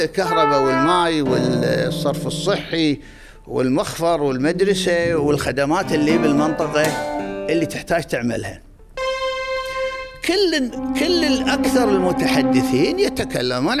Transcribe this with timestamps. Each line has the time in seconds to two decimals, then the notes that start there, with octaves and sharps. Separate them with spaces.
0.24 A4
0.62 E4
1.25 D3 D#3 F3 A3 B3 D4
4.29 F#3
5.02 D#1 A#1 C#3
5.82 G#2 C3
6.09 F#2 G#3 A#3 E4 F4 D5
6.37 F2 B3
6.61 D3 D#3 D#5
6.83 B3 C4 D4 D5 F5 F#5
7.19 G3
8.97 C5 C6
10.67 C#2 C4 C#4